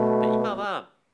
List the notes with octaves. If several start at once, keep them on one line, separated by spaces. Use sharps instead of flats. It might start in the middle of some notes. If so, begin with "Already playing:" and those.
Already playing: B2 A3